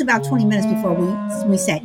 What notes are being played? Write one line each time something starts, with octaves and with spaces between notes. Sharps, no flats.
C#3
A3
F#3
G#3
G#3
F#3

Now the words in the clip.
about 20 minutes before we, we sat